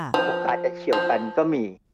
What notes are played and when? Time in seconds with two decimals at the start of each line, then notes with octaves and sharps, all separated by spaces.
0.14 F3
0.93 F3